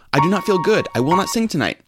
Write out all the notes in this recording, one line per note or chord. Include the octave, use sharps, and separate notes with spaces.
A#5 C#6
A#5 C#6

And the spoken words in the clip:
I do not feel good. I will not sing tonight.